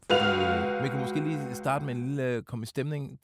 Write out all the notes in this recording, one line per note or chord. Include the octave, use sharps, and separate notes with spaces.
C#2 F#4 B4 F5 F6 F7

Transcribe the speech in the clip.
Fordi, øh, Men vi kan måske lige starte med en lille øh, komme i stemning.